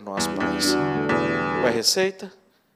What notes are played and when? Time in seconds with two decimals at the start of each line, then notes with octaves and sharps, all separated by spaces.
0.17 E2 G3
0.33 D4 G4
0.40 E2
0.48 G3
0.63 D4 F#4
0.79 D3
0.94 A3 D4 A4
1.09 E2 B2
1.25 A3 E4 G4
1.40 G3
1.55 B3 F#4 A4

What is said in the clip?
nós pais. Qual é a receita?